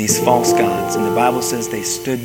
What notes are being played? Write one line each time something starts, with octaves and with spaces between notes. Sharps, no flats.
A#2 F3 A#3 A4
G4
F4
F4
F4
G4
A4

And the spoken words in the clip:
these false gods? And the Bible says they stood